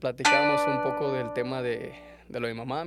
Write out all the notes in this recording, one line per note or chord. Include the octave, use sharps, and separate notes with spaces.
D4 B4 D5